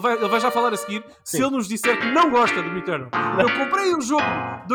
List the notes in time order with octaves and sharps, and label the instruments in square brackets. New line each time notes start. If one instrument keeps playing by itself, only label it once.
[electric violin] A#4 D5
[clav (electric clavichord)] G3 D4 E4 G4 A4 A#4
C4 C#4 D#4 G#4 F5
C#4 D4 F4 G4 A4
A#2 D3 D#3 F3 G#3 A3
B3 C#4 F4 C#5 D5
F#2 A#2 G#3 C4 B4 G#5